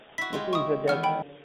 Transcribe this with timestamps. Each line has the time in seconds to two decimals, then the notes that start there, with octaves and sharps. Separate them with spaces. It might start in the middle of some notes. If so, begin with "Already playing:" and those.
0.18 E4 F#4 B6
0.33 G#3 F4 G4
0.53 E4 C#6 D#6
0.88 D#3 E3 B3 F#5 F6
1.03 G5 B5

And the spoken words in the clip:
Mais c'est une vedette